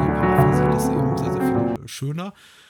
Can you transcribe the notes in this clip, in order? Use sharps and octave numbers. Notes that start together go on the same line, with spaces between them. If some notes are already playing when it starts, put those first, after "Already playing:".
Already playing: D2 F#3
D3
F#3
D2
B3
A3
C4
C#3
F#3
F#3
C4
A#2